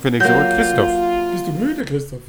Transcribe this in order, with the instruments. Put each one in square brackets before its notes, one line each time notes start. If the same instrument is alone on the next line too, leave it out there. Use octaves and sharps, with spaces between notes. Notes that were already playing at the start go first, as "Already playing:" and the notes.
[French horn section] C3 F4 [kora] F#3 A#3 [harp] G6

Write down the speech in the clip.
für nächste Woche. Christoph, Bist du müde, Christoph?